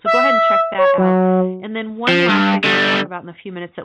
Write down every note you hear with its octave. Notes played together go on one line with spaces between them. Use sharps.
E5
C#5
F#3
F3
G2
D3 G3